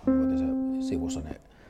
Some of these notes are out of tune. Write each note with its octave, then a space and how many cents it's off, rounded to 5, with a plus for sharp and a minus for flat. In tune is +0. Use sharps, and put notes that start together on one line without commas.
C4 +10